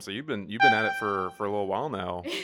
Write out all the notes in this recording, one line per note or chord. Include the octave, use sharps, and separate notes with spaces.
G5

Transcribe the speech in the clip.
So you've been you've been at it for for a little while now.